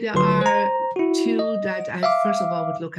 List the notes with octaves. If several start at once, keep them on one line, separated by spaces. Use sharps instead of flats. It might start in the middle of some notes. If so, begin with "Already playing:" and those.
G1 D3 F#3 B4 C6
C5 A#5
E4 F#4
D#5
E5 F5 D6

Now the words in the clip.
there are two that I first of all would look